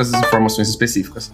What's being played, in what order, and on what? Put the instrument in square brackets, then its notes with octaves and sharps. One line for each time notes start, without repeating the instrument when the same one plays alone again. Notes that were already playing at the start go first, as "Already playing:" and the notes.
[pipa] F#4
D5
A4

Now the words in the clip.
as informações específicas.